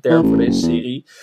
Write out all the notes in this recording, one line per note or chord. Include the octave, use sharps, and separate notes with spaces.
E3
A1
F#1
E2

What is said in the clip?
term voor deze serie.